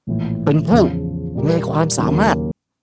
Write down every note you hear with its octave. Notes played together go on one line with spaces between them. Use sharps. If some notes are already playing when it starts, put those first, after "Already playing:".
A#1 A2 E3
E2 C#3 F3
A#2 G3 A#3
D#2 C#3 F#3 A#3 D#4